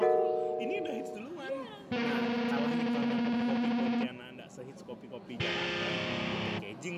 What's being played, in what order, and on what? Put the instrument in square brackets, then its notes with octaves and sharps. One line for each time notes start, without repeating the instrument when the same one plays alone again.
[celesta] F#4 A4 A#4 D#5 F#5
[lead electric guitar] A#3 B3
[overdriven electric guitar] F3 G#3